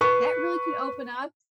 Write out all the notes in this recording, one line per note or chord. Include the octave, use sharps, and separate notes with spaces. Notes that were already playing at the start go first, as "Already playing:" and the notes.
B4 C#6